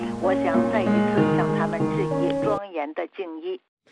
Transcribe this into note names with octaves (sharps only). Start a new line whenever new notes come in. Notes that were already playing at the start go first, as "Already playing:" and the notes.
Already playing: A#2 G#3
C#4
A#2
G#3
D#3
G#3
D#3
C#4
D#3